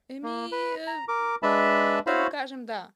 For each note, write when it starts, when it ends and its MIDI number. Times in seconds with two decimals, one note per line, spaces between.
0.23 0.46 58
0.52 0.75 71
0.87 1.05 82
1.08 1.35 70
1.08 1.35 86
1.43 1.99 56
1.43 1.99 62
1.43 1.99 71
1.43 1.99 76
1.43 1.99 81
1.43 1.99 83
2.07 2.27 64
2.07 2.27 66
2.07 2.27 72
2.07 2.27 73
2.07 2.27 77
2.07 2.27 83